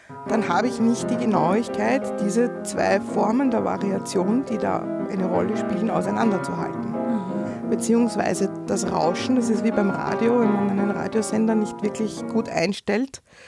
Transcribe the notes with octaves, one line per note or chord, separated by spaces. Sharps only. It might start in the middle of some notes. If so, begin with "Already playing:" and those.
C#3
G3 C#4 G4
A#2
G3 A#3
C3
F3 G#3
A#2
G3 C4 E4
G3
C4 G4
G#3
C4 G4
F3
C4 G4
G#3
C#4 F4 G#4
A#2
F3 A#3 C#4 E4
G3
C4 E4 G#4
C#3
F3 A#3 C#4
C#3
F3 G#3 C4 E4
G3
C4 G4
E3
G#3 E4
G3
A#3 C#4 E4
A#2
G#3 E4 G4
F3
G#3 C#4
C#3
G3 C#4 F4
C#3
E3 G3
A#2
G3 C4 E4 G#4
C#3
E3 G#3 C4 F4
A#2
F3 A#3 E4
F3
G#3 E4 G#4
E3
G#3 E4 G4
E3
A#3 F4
G3
A#3 C#4 G4
A#2
G3 A#3
G#3
C#4 F4
C#3
G3 C#4 G4
C#3
G3 A#3 F4 G#4
A#2
G3 C#4 F4
G3
C#4 G4
F3
A#3 F4 G#4
C#3
G3 C4
E3
A#3 C#4
C#3